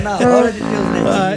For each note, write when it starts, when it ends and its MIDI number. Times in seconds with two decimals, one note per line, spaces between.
0.21 0.44 59
0.59 1.20 33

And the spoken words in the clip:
na hora de ter os netinhos, Ah,